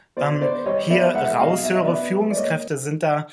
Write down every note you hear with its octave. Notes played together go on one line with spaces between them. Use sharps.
B2 C5 D5
B3 C5 D5
G3 C#5 D#5
B3 D5 E5
G#3 E5 F#5
B2 D#5 F5
B2 E5
D#5
B3 D5 E5
G#3
D5
A#3 C#5 D#5